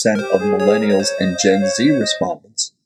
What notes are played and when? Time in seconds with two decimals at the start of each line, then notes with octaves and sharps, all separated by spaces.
0.15 A#4
0.19 G4 C5
0.39 G#4
0.59 G#4 C#5
0.79 A#4
0.89 C#5
0.99 C5 C#5
1.19 D#5
1.33 D#5
1.39 F5
1.59 C#5
1.88 C#5
1.99 D#5